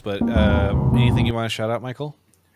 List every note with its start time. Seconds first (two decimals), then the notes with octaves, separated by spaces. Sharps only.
0.21 A#3
0.36 D2 G3 B3
0.49 D1 D#2 F3 B3
0.72 E1 C2 B2 D#3
0.92 B2 A#3 B3
1.08 G#1 C#2 G#2 E3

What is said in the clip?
But uh, anything you want to shout out, Michael?